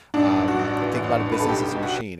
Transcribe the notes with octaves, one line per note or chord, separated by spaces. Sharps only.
A1 D4
G2
F#4
A1
E3
A1
G2
B4
A4
B1 G4
B2
F#4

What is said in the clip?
Um, think about a business as a machine.